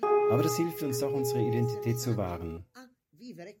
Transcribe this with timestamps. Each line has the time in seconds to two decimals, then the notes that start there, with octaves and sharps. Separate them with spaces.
0.03 G#4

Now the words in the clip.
aber das hilft uns auch, unsere Identität zu wahren.